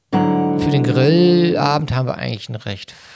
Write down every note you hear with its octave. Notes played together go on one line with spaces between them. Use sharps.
G#2 D3 F#3 E4 F#5 A#5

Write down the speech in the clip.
für den Grillabend haben wir eigentlich einen recht